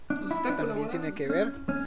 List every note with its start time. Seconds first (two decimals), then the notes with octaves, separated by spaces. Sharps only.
0.10 D4
0.31 E4
0.50 D4
1.30 C#4
1.69 C#4